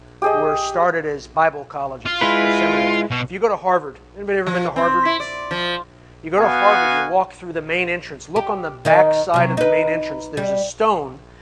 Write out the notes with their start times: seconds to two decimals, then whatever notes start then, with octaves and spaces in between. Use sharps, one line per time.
0.22 G4 G#4 D#5
2.06 F4
2.21 G#3 E4 B4
3.11 B2
4.47 F3
4.76 C4
5.05 E4
5.20 D5
5.51 F3
6.39 B3 F#4 F5 F#5 G#5
8.36 G4
8.85 D#3 D#4
9.34 C3 F#3
9.57 D#4 B4
10.37 G3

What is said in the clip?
were started as Bible colleges or seminaries. If you go to Harvard, anybody ever been to Harvard? You go to Harvard, you walk through the main entrance. Look on the back side of the main entrance. There's a stone